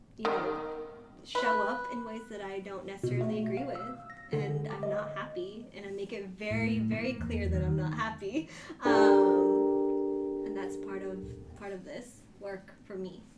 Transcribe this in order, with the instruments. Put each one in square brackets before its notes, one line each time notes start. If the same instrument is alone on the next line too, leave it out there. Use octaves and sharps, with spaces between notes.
[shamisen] D#3
[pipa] B4
[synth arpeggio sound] B2
A3
F5
E6
A#6
D3
D6
D#5
[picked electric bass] A2
A#3
E2
D#3
[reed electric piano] D4 G4 A4 A#4 G5 A#5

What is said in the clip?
you know, show up in ways that I don't necessarily agree with. And I'm not happy, and I make it very, very clear that I'm not happy. Um, and that's part of part of this work for me.